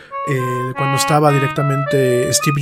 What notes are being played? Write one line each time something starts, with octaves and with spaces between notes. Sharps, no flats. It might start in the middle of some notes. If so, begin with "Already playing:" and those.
C#5
C5
C#4
D#4
E5
D5
D#6